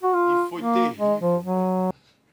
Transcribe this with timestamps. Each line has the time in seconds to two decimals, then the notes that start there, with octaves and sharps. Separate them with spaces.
0.03 F#4
0.14 F4
0.57 A#3
0.99 G#3
1.21 F3
1.43 F#3